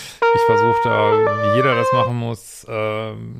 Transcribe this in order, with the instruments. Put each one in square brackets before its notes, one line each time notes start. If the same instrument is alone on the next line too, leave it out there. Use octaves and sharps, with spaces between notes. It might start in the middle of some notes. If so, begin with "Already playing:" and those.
[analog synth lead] A#4
A4
D5
C5